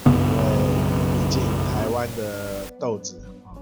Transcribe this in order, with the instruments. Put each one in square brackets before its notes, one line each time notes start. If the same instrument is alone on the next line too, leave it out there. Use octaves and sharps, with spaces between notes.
[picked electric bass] B1 F#2 C#3 B3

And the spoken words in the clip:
因为毕竟台湾的豆子啊。